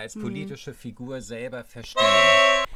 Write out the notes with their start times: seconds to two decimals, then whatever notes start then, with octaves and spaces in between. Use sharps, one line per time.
1.97 C4 C#5 E5